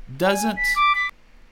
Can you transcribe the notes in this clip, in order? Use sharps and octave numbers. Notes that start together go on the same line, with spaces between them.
G#5
B6
D6
B6